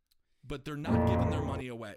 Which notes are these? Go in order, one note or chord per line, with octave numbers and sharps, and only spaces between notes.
A1 F2 A#2